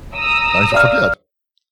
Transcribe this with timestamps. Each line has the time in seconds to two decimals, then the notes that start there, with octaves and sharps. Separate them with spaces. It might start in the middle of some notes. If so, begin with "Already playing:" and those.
0.16 A#5 D#6 E6
0.72 D5 F5 F6